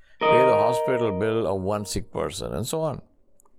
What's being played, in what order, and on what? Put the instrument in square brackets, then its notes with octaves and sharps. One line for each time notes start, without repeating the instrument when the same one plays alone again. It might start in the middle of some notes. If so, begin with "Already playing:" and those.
[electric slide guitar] A#4 D#5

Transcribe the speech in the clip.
pay the hospital bill of one sick person, and so on.